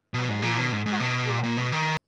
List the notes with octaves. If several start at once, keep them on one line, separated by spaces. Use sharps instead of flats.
B2
G#2
A#2
B2
G#2
G#2
B2
A#2
A#2
B2
D#3